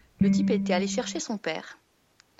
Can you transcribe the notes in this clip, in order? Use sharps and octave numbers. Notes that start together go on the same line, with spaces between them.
G3